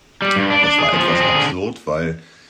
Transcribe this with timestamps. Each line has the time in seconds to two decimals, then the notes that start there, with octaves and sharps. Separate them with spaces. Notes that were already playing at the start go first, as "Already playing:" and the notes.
0.22 G3
0.36 G2
0.50 D4
0.64 D4
0.79 G#4
0.93 F3
1.06 C4
1.20 G#4
1.35 D3